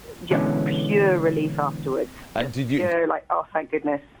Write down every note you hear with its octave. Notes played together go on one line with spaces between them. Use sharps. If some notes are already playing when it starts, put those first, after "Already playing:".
B2 D3 E3 G#3 C#4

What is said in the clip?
just pure relief afterwards. And did you- Pure, like, oh, thank goodness.